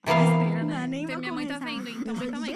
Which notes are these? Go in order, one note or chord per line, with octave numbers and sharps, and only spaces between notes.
C3 E3 A#3 B3 F5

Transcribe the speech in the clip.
Besteira, Não, né? nem Porque vou minha mãe tá começar. vendo, então mãe também.